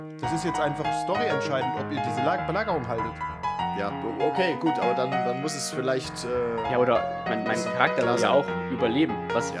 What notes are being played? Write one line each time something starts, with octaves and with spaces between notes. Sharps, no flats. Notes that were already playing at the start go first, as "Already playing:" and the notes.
Already playing: D#3
G#1 F#5 A#5
B5
D#3 F#5 A#5
D#3 F5 G#5
G#2 D#5 F#5
A#4 C#5
D#3
F#5 A#5
G#2
F5 G#5
D#3
F5 G#5
D#2
F1
D#2 B5
B5
F1
G#5 B5
F2 F#5 A#5
C#3
C#3 F5 G#5
F#5 A#5
B3
F#5 A#5
F#3 F5 G#5
F#3 D#5 F#5
A#3
D#3
F1
F1
A#5
F1 F5 G#5
F1 C#5 F5
F#3 D#5 F#5
B4 D#5
F#3
B4 D#5
F#3 B4 D#5
A#4 C#5
F#3 A#4
A#4
F2 A#4
C#3 G#4
F2 G#4
A#4
C#3